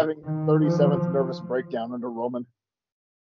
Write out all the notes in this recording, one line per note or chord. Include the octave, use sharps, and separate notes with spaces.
D#3
F3